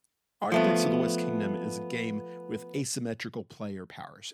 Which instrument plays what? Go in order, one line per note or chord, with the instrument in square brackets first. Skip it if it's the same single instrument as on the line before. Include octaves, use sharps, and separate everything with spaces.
[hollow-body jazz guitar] F3 A3 B3